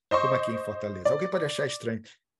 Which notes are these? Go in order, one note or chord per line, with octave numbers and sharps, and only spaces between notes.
C5 D#5 C6 C#6
D5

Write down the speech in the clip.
como aqui em Fortaleza. Alguém pode achar estranho,